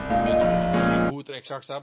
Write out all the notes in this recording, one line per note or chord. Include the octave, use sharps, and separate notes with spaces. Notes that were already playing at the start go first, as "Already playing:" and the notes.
Already playing: C2
A#2 G#3 D#4 F5
D#5
A#1 F5
A#2 G#3 C#4 G#4